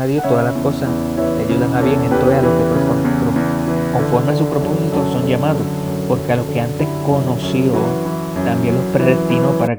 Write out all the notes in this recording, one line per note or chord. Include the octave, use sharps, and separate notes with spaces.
F#5
C#3 C#5 E5
E2
E2
E3 C#5 E5
C#3
E2 A4 C#5
E2 G4 B4
E3
C#3
E2
E2
E3
D3
D3
F#2
F#2 F#4 A4
D3
D3
F#2
F#2
D3
D3 E4 G4
F#2
F#2
E3 F#4
E3
F#2
F#2
E3
E3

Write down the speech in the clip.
a Dios, todas las cosas le ayudan a bien. Entonces a los que conforme a su propósito son llamados. Porque a los que antes conoció, también los predestinó para